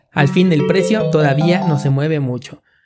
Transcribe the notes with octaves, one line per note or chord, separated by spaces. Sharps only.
F#3 F#4
G4
F#3 F#4 A4
A4 C5
D#3 B4 D#5
C5 E5
G3 E5 G5
G5
F#5 A5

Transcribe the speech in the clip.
Al fin el precio todavía no se mueve mucho.